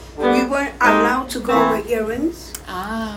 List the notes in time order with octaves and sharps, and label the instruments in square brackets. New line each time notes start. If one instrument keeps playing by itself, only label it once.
[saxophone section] D3 G3 B3
G#3 C4 D#4 G4
E3 A3 C4